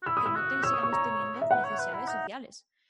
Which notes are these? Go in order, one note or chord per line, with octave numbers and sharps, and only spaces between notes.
F#4
E4 E6
D#6
E6
F#4
C#5 E6
D#6
C#6
A#5
E5
B4 F#5
C#5
B4
E4
D#4